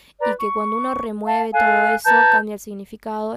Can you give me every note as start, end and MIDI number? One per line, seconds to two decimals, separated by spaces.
0.19 0.31 71
0.19 0.31 74
0.19 0.31 82
0.39 1.04 85
1.25 1.43 77
1.25 1.43 81
1.54 1.94 69
1.54 1.94 77
1.54 1.94 80
1.54 1.94 90
2.05 2.36 71
2.05 2.36 81
2.05 2.36 82
2.05 2.36 91